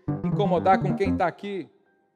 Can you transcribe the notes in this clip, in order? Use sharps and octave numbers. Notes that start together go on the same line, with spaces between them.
G2 D3
F3
D3 E3
F3
G2
A#3
D3
A#3
F2 C4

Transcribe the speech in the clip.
incomodar com quem está aqui.